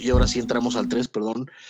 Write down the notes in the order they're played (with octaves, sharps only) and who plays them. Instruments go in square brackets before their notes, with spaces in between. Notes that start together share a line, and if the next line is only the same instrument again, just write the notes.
[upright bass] B3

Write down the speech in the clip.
Y ahora sí entramos al tres, perdón,